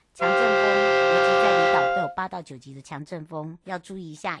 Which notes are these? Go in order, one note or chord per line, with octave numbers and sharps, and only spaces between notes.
G4 C5 F5